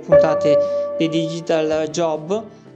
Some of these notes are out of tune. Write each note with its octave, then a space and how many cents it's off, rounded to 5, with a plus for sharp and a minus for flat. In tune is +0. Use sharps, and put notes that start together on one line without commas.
D5 -30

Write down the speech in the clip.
puntate di Digital Job